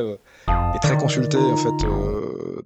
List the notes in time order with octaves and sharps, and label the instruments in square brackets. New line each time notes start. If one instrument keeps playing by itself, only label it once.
[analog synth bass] F#1 [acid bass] F2 [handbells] F5 A5 D#6
[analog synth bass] D3 [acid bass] D#3 [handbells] D5
[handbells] D#4 F4 A#5
[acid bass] F#1